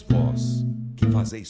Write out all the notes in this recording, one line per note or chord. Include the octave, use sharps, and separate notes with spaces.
B2 A3
A2 A#3